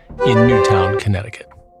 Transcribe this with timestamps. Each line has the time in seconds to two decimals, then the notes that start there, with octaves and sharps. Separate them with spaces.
0.20 G4 B4
0.35 D5
0.51 C5